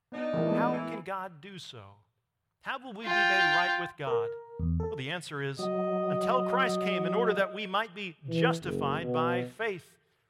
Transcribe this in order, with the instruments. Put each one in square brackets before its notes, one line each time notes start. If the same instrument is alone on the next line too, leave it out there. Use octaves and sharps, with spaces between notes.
[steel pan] B3 [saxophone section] D4 D#4
[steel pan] E3 A3 A#4
G#3 A3 B3
[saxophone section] E3
[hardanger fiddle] F4 G5
[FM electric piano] A#4
E2
A4
[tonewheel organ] F#3 [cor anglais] D#5
[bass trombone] E3
F#1
B2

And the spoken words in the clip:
How can God do so? How will we be made right with God? Well, the answer is until Christ came in order that we might be justified by faith.